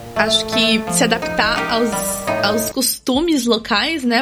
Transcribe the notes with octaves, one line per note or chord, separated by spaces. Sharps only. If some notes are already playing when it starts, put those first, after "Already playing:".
Already playing: A#2
A3
A3
F3
D#4
D#4 G4 A#4
G3
A2 D#4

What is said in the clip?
Acho que se adaptar aos aos costumes locais, né?